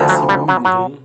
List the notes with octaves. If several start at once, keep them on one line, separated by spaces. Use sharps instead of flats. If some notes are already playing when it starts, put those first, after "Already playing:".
Already playing: D2 D3 F3
F#3
G3
F#3
F#3